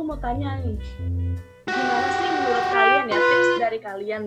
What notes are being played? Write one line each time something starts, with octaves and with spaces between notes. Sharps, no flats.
F#1
G2
F2
C2
F2
F#4 G4
G4
F4 B4 C6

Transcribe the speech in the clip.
mau tanya nih, gimana sih menurut kalian ya tips dari kalian